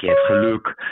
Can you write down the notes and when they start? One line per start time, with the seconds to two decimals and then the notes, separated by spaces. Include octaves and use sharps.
0.08 C#5